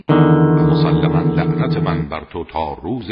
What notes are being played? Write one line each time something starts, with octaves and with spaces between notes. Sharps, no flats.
E2 D3 D#3